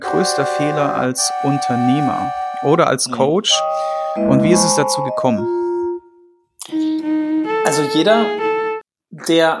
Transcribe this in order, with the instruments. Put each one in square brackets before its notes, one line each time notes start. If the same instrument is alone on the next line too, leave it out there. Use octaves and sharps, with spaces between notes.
[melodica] F#4 G4 C5 [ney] D5
[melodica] D5 G5 [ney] F#5
[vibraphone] C#5 D#5 G5 C#6 D#6
G#3 A#3 E4 B4 D#5 E5
C5 G#5 A5 B5 C#6
D#5
F4 A#5
[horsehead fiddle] D#4
D#4
A4
G#4
A4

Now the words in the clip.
größter Fehler als Unternehmer oder als Coach? Und wie ist es dazu gekommen? Also jeder, der